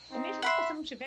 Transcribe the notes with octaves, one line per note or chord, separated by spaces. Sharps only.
C4 D#4
E5 F#5 B5 C6